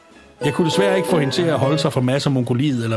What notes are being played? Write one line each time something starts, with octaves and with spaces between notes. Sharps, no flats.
B4 A5
D#4 G#4 B4 A5
B3 G4 C#5 E5
C3 E3
D#3 G#4 C#5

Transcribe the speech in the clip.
Jeg kunne desværre ikke få hende til at holde sig for masser af Mongoliet, eller